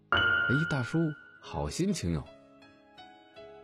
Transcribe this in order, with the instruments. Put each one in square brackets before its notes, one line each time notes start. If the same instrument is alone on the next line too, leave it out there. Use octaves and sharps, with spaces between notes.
[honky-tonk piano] F6 F#6 F#7